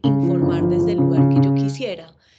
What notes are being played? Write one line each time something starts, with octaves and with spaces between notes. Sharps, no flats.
C#3
F3
G1
F3
F3
C#3
C#3
C#3